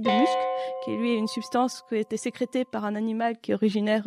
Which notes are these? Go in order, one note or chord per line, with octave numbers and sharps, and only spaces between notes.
C5 F#5